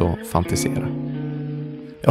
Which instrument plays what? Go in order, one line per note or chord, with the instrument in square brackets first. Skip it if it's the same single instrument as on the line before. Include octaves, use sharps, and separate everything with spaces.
[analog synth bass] D3 [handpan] B3 C#4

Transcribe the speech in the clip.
att fantisera. Jag